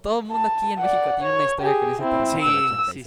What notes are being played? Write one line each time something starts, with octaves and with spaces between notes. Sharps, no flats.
A5
D5 F#5
C#5
G4 G#4
C4 E4
E6